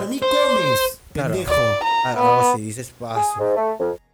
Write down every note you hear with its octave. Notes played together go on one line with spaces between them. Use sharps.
C5
D5
A#5
B3
G#4
G#2
A3
F2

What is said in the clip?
Por mí comes, Claro. pendejo. Algo así, dices paso, man.